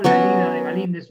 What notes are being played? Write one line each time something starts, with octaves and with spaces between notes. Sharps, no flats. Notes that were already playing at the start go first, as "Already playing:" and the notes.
F#3 B3 C#4 F#4